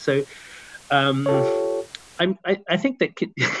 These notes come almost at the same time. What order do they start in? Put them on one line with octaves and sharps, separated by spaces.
C#5 A4 F4 G4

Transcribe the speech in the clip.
So um, I, I think that